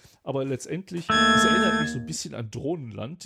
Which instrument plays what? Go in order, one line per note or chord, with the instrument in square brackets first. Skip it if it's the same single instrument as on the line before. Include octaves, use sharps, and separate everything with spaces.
[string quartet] D#2 G#6 A6 [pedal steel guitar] A3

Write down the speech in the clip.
Aber letztendlich, es erinnert mich so ein bisschen an Drohnenland.